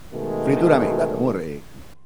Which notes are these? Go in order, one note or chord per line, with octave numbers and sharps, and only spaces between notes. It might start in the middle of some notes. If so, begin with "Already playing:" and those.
B2 D#3 G#3 A3